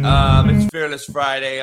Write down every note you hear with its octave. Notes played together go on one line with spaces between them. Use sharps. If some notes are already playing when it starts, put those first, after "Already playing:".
Already playing: C#3 A#3
F#1
F#1
G#3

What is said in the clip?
Um, it's Fearless Friday.